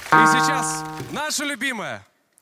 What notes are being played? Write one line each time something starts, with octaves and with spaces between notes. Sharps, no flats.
D#3